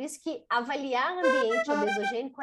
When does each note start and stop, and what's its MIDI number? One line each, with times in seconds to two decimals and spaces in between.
1.22 1.42 72
1.50 1.62 76
1.68 1.83 62
1.87 1.96 79
2.02 2.10 79